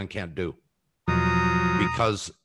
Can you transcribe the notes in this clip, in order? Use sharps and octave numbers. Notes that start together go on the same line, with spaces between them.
E2 B2 F3 F#3 A#5 D#6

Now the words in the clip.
and can't do because